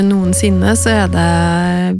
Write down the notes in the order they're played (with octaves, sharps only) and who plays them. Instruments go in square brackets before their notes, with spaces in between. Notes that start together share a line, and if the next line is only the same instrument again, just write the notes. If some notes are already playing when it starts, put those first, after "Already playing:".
[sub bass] F2 [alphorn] C#5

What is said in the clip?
enn noensinne så er det